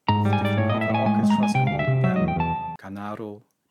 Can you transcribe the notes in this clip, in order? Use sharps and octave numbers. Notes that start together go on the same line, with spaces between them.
G#2 A#5
G3
G#5
G#2 D5
A2 C#5
A2 D#5
E5
A2
G#5
G#3 G#5
G#3
A#5
G#3 G#5
C3 G5
D2 F5
E5
C3
F#3 E5
E2 D#5
G5
E2 A5